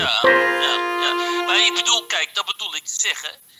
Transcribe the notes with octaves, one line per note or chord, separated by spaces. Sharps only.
F4 G#4 A#4 C5 B5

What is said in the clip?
Ja, ja, ja. Maar ik bedoel, kijk, dat bedoel ik te zeggen.